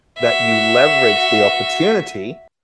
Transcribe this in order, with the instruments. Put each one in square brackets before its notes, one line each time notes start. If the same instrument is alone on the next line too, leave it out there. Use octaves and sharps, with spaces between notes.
[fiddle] F#4 E5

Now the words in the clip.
that you leverage the opportunity